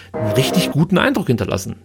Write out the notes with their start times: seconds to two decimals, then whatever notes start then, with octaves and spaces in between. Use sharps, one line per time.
0.14 C2 C3 D#3
0.38 C4
0.45 F3
0.50 C3 D#3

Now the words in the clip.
einen richtig guten Eindruck hinterlassen.